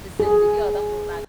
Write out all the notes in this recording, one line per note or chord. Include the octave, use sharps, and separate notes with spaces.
G#4